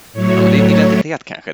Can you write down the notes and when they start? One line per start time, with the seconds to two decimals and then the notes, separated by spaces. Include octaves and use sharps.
0.13 A2 F#3 A3 C#5